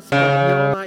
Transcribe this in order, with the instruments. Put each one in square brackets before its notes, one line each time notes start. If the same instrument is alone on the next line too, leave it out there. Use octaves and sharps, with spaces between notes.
[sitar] C#3